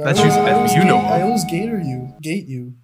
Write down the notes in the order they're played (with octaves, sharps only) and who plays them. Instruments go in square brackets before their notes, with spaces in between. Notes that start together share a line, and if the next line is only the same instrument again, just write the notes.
[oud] D#2 G#3 [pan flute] F#5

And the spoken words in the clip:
I That's you- always, I that's what always you gate, know I of. always gator you, gate you.